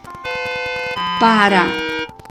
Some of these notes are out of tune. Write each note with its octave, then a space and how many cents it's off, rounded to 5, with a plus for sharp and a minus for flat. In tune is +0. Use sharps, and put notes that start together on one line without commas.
B4 +35 F5 +20 A5 +0
F3 +25 B5 +40
D#4 +35 A#4 +35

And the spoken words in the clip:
para